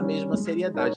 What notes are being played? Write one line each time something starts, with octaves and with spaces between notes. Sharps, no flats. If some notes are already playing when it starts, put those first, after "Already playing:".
Already playing: D#3 G3 C#4
G#3
D#4 A#4 C#5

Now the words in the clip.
mesma seriedade.